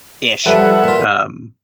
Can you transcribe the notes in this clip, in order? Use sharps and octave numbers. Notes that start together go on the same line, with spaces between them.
F3 G3 A4 B4 E5 F#5
A#2 F4